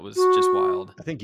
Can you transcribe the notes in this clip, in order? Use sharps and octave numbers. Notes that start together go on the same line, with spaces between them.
F#4